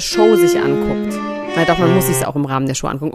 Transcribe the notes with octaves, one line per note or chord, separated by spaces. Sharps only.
F4
G#3
D4
F#4
C3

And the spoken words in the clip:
Show sich anguckt. Na doch, man muss sich es auch im Rahmen der Show angucken.